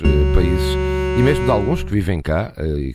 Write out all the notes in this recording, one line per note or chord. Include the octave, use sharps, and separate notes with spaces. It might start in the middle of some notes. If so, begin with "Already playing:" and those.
C#2 F#3